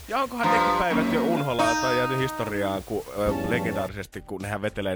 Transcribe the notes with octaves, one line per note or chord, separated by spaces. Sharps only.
G2 F3 A#5
F#2 F#3 A#3 C4
F5
D#4
E2 G2 F3 C#4 A5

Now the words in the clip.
Ja onkohan nekin päivät jo unholla tai jääty historiaan, kun ö, legendaarisesti, kun nehän vetelee